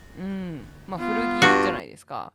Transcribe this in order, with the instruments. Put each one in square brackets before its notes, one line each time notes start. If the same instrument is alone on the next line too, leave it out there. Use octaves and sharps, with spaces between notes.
[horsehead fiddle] B3 F4
[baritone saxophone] G2 [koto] F#4